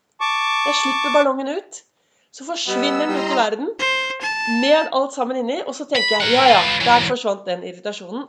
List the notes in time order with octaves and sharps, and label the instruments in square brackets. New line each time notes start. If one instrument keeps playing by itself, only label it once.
[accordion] A5 C#6 D6
[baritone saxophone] G3 [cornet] B3 [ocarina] D#5 [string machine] E6
[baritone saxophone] G3 [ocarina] E4 [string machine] D#5 A#5 C6
[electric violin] C5
A5
[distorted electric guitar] B5
A#4 F#5
F4 B4
E3 F#3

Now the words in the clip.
jeg slipper ballongen ut. Så forsvinner den ut i verden med alt sammen inni. Og så tenker jeg ja, ja, der forsvant den irritasjonen.